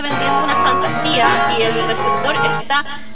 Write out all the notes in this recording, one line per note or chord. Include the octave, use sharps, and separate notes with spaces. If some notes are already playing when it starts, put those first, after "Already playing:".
A#2 F3 A3 G4
A#4
G#4
A2 F#3 A#3
D#3 G3 A#3
D#4
E4
F4
A#2 F3 G#3 F#4
F4
E4
D#3 F#3 A#3 E4
F#4
A2 F3 A3 G#4
A4
D#3 G#3 A#4